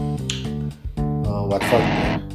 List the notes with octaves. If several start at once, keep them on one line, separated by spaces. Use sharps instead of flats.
E2 G#2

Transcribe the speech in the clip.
uh, Watford ya